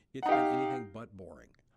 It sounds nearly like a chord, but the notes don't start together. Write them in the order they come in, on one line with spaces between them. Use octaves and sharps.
F#5 D#4 G4 F5